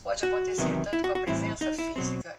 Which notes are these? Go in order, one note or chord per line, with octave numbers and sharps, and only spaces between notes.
F#4
E2 C3 D#3 F#3 B3
E4
F#4
F#4
A2 E3 G3 C4 E4
D#4
E4
B2 F#3 C4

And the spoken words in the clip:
pode acontecer tanto com a presença física,